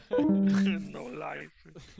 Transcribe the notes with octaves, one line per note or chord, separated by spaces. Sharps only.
B4
D4
D#4
G3